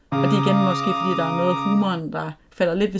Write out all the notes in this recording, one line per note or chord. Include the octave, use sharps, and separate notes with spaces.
C#3 A#5 D6 D#6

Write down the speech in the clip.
og det er igen måske, fordi der er noget af humoren, der falder lidt ved